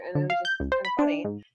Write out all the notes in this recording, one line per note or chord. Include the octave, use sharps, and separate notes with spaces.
D3
F5
G6
C#2
C5
B5
D4
G#2